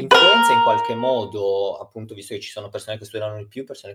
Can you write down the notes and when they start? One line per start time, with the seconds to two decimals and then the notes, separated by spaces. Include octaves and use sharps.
0.11 B4
0.14 A#4